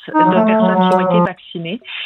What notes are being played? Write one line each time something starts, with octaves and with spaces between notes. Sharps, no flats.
D#4
F#3
A3
A3
F#3
F#3
F#3
F3